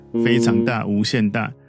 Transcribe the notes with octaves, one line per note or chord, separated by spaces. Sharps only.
A#2